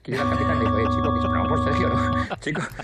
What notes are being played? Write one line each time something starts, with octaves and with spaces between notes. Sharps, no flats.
D#2 G#2 B3 C#5 C#6 D6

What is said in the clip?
Que llega el capitán y dijo, oye, chico, que esperamos por Sergio, ¿no? chico,